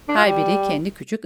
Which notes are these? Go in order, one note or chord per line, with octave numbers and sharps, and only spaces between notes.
D4
F4
G3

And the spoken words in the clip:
Her biri kendi küçük